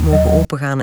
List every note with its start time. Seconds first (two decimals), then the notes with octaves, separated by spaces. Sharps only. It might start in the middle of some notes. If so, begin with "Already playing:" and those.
Already playing: D#2
0.12 F#3 D#5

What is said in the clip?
mogen opengaan,